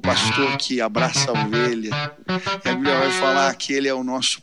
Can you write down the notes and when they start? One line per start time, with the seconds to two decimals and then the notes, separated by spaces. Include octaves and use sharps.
0.04 F#2
0.14 G2
0.22 A2
0.31 B2
0.42 C#3
0.97 E3
1.16 C#3
1.35 D3
1.53 D3
1.92 D3
2.29 F#3
2.47 G3
2.66 F#3
2.85 F#3
2.93 E3
3.00 F#3